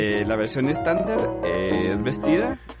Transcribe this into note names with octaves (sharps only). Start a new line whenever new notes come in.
A2 F#3
A2 F#3
F5
E5
D#5
D5
A2 F#3 B4 C#5
C5 D5
G#2 E3 G#3
G#2 E3 G#3 C#5 D#5